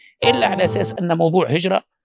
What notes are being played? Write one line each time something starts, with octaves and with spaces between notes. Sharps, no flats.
A#2 A#3 C5 G5 A#5
G3
A2 A3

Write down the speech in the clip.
إلا على أساس أن موضوع هجرة